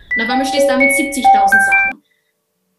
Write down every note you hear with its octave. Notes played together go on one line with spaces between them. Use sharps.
B6
G5
C#5
C#7
G5
G6
D7